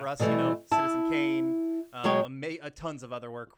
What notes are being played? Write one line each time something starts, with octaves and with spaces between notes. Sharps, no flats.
B2 D3 E3 G3 A3
E4 A5
B2 F#3 G#3 C#5 G5